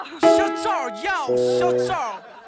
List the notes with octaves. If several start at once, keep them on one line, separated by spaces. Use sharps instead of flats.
E4 G#4 E5
B2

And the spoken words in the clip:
小赵要，小赵，